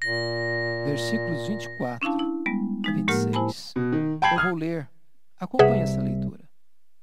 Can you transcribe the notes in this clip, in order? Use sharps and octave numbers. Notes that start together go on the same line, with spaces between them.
A#2 A#6
C#4 D4 E4 F5 A5
E4
G3 G#3 B3
F3 G#3 D#4
A2 A#3 G4 A#4 F#5 F6
E4 C5 G#5 A5 B5
B2
D#3
G5 A5 B5 G#6 C7 F#7
D#6 F6 G#6
C2 G#4 B4 E5 F#5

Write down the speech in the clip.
Versículos 24 a 26. Eu vou ler, acompanhe essa leitura.